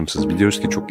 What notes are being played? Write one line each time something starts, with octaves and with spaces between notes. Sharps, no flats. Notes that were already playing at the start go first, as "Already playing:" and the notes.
G#3 D#4 A#4
G#3 D#4 A#4